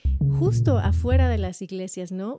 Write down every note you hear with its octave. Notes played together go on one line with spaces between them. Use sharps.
C2
C#3
A#2
G2
E2
E2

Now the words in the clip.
justo afuera de las iglesias, ¿no?